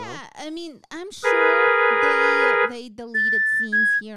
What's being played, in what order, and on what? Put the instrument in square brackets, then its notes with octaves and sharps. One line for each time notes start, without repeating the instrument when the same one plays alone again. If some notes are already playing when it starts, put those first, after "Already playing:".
[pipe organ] G#4 A#4 B4
[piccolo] A6
G#6